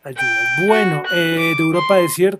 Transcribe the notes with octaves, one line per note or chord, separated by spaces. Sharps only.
G5
F#4
F#6
D6
C6